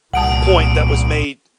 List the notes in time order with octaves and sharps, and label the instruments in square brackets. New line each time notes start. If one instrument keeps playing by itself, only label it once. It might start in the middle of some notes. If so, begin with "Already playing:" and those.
[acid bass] C2 [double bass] A#2 [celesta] F#5 A5 [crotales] D#6 D7 F#7